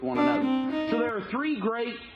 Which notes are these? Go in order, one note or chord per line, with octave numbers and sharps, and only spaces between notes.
D4
C4
D#4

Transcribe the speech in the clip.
one another. So there are three great